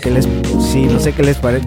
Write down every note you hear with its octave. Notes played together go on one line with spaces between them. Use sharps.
A#2 F#3 C#4
F#3 A#3 D#4 A#4
D#3 G#3 D#4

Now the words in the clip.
qué les... Sí, no sé qué les parece.